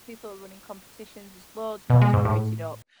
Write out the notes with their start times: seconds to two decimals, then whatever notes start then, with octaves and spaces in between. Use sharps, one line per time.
1.90 B2
2.02 G#3
2.13 G#2
2.25 A2